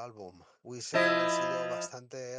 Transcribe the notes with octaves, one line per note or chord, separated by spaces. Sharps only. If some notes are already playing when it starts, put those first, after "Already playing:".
F3 E4 D#5